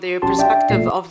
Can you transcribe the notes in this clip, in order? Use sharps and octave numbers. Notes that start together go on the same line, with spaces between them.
A#1 C#4 F#4 G4 A5 C6
D4 D5 E5 G5
A#1 A#2 A3 C7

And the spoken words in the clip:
the perspective of